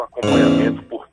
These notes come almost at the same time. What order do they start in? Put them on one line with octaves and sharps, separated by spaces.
G#2 C#3 E2